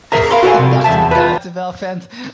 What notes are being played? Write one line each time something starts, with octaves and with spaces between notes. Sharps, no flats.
G#4 A#4 E5 A#5
A#4 F5 B5 C6
F#4 A4 D5 G#5
C3
E2 G#2 E5 A5
F4 B4